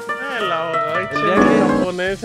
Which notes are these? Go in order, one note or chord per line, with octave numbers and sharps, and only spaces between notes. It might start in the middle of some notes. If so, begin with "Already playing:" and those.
Already playing: A#4
D5
D#5
E5
D5
D5
F#2 D#3 G#3 B3 D4 C#5
C5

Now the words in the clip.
El abogado, el en japonés,